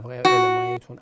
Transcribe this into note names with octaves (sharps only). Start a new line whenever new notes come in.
F#4